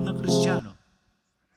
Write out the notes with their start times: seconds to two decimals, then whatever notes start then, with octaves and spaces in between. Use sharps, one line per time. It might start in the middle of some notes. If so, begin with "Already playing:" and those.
Already playing: C3 F3 G#3
0.28 C3 F3 G#3